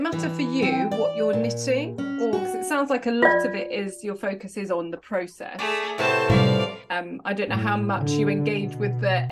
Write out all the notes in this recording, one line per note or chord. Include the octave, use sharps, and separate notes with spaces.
E3
C4
D5
A#2
C#4
F#4
F4 D5
A3 G#4 D5
A2 C3 B3 C5 A5
A2 C3 F3 G3 D5 F5
A2
D3
B2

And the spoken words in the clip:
matter for you what you're knitting or because it sounds like a lot of it is your focus is on the process um, I don't know how much you engage with the